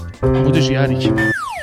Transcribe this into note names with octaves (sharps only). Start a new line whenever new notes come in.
C3
A2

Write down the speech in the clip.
bude žiariť